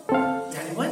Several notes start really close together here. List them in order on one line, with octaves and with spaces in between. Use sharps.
A4 C4 F5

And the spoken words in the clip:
يعني وين